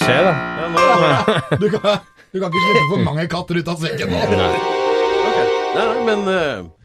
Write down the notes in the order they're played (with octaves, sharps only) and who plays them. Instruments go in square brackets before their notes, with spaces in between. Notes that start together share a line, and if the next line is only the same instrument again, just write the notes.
[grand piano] A#1
C5 D6
[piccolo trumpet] C6
[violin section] D#4 F#4 G4 A#4 C5 F#5